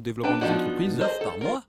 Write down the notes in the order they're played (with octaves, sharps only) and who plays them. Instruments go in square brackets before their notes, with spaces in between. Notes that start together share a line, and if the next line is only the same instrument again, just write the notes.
[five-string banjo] D4 B4 G5
F3 B3 D4 D#4 F#4
G#4 C5 D#5
A4
F4 A#4